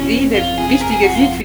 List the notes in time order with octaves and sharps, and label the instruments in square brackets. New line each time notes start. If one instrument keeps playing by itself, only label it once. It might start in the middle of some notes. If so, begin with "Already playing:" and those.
Already playing: [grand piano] F2 C3 F3 [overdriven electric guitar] C#4
[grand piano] F2
[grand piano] F2 [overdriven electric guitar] F4
[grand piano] C3 [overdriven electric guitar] G#4
[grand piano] F2 [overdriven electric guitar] A#4
[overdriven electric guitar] G#4
[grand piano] F3 [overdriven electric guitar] F#4
[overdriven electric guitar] F4